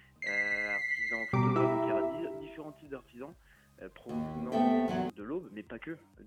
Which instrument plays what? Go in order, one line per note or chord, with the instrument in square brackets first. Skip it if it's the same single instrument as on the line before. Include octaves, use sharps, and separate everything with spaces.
[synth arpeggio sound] B6 C7
[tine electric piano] B2 A#5 [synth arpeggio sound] G3 D6
[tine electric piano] E4 G4 A#5 [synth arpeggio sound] E5
[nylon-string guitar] D#2
A3 B3 A4 E5 G5
E2 F#3 F#5